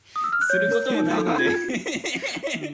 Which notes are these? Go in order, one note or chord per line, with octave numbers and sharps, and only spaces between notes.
D#6
E6
F6
F#6
C#5 G6
A#4
D#4
A4
F4 G#6